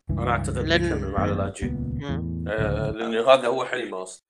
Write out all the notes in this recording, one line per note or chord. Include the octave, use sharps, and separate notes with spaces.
C#2 G2 E3
G#1 F#2 A3 B3
D#1 C#2 A#2 B3
E2 A2 E3
D1 C#2 D3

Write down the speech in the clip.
أنا أعتقد لأن- بيكمل مع LIJ. مم. آه لأنه هذا هو حلمه أصلا.